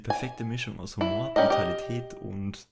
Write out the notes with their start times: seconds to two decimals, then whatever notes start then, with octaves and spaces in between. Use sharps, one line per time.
0.10 G#5
1.01 E4
1.36 G3 C#4 G4 A#4 D#5
1.50 G4 D#5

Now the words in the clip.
perfekte Mischung aus Humor, Brutalität und